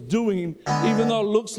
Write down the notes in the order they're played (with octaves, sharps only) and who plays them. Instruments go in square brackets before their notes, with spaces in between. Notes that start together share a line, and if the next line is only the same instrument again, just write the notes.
[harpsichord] D3 G#3 B3